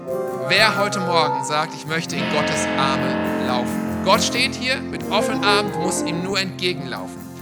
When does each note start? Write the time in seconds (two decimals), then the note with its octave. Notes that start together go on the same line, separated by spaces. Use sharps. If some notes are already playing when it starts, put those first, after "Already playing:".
0.05 F#4 G4 C5 E5
0.44 D#5 G#5 D#6 F6
0.89 B4 G#5
1.21 A5 A#5
2.18 A3 D#4
4.91 D#2
5.05 A#3
5.19 C4
5.32 E3
5.44 G#4
5.65 D#3
5.80 F3
5.95 D4
6.11 F#2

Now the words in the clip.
wer heute Morgen sagt, ich möchte in Gottes Arme laufen. Gott steht hier mit offenen Armen, du musst ihm nur entgegenlaufen.